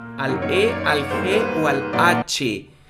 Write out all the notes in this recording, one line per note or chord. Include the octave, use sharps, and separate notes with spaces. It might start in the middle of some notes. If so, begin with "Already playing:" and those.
Already playing: A#2 A#3
F#2 D#3 F#3 A#3
C#5
C#5
D5
C#5
G#2 D#3 G3 A#3 C5
B4
A#2 F#3 B3 D5